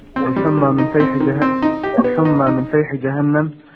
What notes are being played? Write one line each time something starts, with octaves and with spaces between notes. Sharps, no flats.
C4
G3
D#3
D#4
C4
D#3
C4
D#4
G4
B3
D#4
D#4